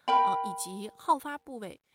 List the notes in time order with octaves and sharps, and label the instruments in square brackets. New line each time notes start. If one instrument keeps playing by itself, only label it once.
[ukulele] A#4 G5 B5